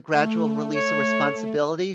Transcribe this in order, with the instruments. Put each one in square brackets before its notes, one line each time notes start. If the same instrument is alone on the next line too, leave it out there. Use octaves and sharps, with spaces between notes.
[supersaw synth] A3
[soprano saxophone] C#5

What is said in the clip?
gradual release of responsibility.